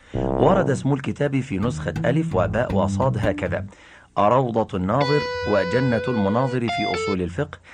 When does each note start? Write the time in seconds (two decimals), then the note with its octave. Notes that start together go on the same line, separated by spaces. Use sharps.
0.14 F1 C2 A#2 F#3
1.63 D#2
1.96 E3
2.31 G#1
2.70 G2
3.02 B1
3.23 D4
3.46 G1
5.01 B4
6.69 F5
6.95 A4